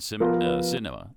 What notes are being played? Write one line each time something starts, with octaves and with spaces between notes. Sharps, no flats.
F3 B3 F4 A#4
B4